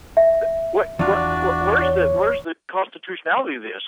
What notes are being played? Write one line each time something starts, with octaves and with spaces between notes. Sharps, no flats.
E5
E2 D4 F4 F#4 D5
C#5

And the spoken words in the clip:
What, what, what, where's the, where's the constitutionality of this?